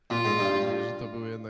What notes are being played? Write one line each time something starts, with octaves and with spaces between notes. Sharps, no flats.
A#2 F4
G#2
G2